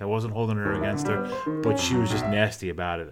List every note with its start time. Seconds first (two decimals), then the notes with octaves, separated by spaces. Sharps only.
0.65 D#2
0.81 E4
0.93 D3
1.05 G3
1.17 B3
1.32 C5
1.46 D#3
1.65 C#4
1.79 F2
1.92 F#3
2.10 B1
2.22 E5